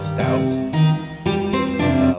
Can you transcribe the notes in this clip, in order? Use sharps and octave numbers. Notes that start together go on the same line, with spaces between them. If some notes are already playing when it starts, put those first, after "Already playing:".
Already playing: G2 D#3 G3
C3 C4
D#3 D#4
G3 G4
C4 C5
F2 C3 G3 D4 D5